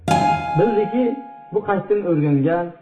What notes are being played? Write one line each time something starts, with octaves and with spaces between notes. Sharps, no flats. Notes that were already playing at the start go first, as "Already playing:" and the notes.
F5 G#5